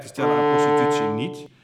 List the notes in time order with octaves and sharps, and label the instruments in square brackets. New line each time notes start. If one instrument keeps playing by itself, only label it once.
[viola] D3